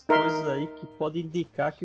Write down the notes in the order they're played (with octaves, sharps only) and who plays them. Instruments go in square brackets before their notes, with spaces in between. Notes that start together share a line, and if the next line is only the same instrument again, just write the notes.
[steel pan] D#4 A#4 E5 C6